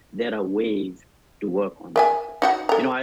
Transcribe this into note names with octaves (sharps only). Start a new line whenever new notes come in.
A#4 E5 G#5
D#4 F#4 F#5
A4 A#5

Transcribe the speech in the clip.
there are ways to work on that. You know, I